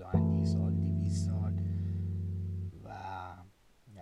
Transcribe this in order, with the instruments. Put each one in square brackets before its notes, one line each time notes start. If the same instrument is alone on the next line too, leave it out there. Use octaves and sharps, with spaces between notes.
[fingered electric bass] F#2 E3 A3